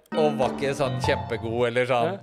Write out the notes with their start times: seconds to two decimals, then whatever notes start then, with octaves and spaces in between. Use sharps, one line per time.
0.12 A3 D#4 F#4 C5
0.42 D2 D3 G3
0.59 F#2
0.84 B2 F3 A3 C5 C#5 F5
1.04 F#2 A5
1.42 A#2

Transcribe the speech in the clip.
og var ikke sånn kjempegod, eller sånn Ja.